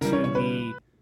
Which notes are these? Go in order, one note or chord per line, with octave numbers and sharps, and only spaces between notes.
C#3 E3 G3 A#4
C#5
C#5
B4